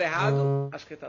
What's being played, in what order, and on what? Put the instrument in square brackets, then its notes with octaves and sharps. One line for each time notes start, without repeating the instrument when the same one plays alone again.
[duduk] C#3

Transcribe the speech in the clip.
errado, a shkita